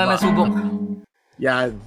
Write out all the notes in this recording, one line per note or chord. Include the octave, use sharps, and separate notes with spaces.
G2 G#3 E5 C6